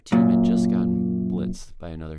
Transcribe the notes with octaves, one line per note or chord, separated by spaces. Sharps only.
F#2 A#2